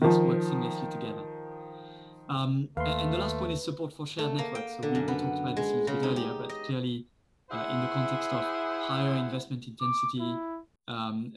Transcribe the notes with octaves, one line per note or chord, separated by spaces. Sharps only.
D#3 F3
D#2 A3 B4 F5 C6
A3
A#3
G5
D3
F#2
B3
G#3
C#3
D#4
G4
D#5
E4 G#4 C5 E5 F#5
D6
E4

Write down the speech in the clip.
this work seamlessly together. Um, and the last point is support for shared networks. So we, we talked about this a little bit earlier, but clearly uh, in the context of higher investment intensity, um,